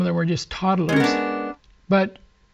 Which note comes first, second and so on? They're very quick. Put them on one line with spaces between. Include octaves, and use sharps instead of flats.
G#3 C#4 A#4 B3 D4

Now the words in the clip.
of them were just toddlers, but